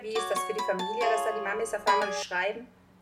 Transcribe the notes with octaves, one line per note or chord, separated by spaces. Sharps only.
F#4 C#5 D6
C#6
B5
A5
F4 G#4 C#5
G#4 D5 B5
G#5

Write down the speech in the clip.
Wie ist das für die Familie, dass da die Mamis auf einmal schreiben?